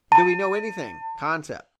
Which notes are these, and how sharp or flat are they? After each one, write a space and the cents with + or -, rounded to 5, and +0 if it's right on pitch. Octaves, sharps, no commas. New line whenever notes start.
A5 +35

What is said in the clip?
Do we know anything? Concept.